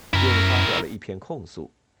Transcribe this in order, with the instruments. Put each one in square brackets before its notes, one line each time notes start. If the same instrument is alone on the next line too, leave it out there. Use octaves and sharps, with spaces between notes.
[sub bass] F#2 [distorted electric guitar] E4 A#4